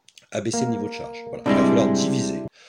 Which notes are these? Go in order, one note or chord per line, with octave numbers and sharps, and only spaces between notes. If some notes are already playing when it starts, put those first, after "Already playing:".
A#3
C3 G3 G#3 D4 E4 E5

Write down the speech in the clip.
abaisser le niveau de charge. Voilà. Il va falloir diviser